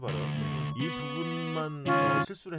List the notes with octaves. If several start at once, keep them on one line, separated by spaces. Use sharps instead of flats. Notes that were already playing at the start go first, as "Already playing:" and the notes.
D2
C#6
B3
C#2 D#3 C#4 F4 C#5